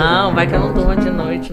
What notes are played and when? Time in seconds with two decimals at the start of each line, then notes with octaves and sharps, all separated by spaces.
0.10 B2
0.33 C#2
0.54 D#3
0.75 G#3
0.97 G#3
1.19 C3